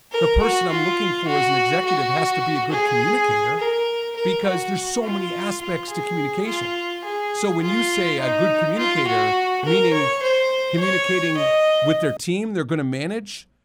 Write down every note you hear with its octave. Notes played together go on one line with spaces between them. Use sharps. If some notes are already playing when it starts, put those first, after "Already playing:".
A#4
F#4
F4
F#4
F#4
G#4
A#4
A#4
F#4
F4
F4
G#4
F4
G#4
F4
D#4
F4
F#4
A#4
C#5
C5
C#5
D#5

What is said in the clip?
the person I'm looking for as an executive has to be a good communicator because there's so many aspects to communication. So when you say a good communicator, meaning communicating with their team they're going to manage,